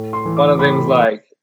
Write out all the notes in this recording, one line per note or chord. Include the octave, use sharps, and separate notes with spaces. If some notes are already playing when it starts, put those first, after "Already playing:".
Already playing: A2
C6
E3
D6
A2 B5